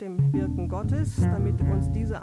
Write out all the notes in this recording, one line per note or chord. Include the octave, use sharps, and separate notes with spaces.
C#3
E1 C4 D4
F#1 G#2
F#2 A#2 E3 F3
E2 A#2
A#1 F2 C#3